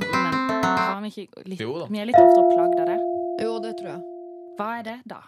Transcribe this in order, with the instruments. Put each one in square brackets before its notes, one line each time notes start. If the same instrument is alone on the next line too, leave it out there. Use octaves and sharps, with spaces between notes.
[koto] B4
C4
C4
A3
F#3
C4
[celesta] F4 E5 F5